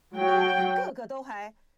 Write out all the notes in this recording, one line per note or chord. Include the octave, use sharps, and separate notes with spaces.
F#3 F#4 G5